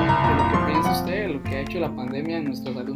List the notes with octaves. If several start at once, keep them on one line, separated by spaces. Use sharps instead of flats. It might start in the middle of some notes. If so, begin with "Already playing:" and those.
Already playing: F#1 C2
A#5
A#2 A#5
A#5
F3 C6
B5
F3 F#5